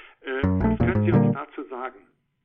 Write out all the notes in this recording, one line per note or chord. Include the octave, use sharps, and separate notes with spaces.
F#2
A#1 A3
E1 E2 A#2
G#2
A#2 D3 G3 A#3